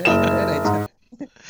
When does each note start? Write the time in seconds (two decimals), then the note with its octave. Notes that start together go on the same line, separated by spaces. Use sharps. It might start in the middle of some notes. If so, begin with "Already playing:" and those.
0.05 F#1 E7
0.65 G#2